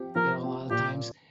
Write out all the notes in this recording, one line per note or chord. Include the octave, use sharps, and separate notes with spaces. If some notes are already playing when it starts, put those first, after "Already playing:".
Already playing: F3 C4 G4
F3 A#4
C4 G4
A#2 G4